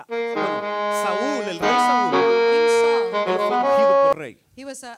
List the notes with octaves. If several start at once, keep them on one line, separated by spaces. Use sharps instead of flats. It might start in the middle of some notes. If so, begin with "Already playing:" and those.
A#3
D#3 G#3
G#3
D#3 G#3 B3
C#3 F#3 A#3
G#3
F#3
G#3
B3
C#4